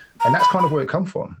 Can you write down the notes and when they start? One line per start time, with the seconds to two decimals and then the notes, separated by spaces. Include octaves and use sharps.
0.20 A#5
0.39 B5
0.59 B5